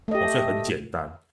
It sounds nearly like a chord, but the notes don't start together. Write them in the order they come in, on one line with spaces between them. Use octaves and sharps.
A3 D#5 G4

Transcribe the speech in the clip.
好，所以很简单，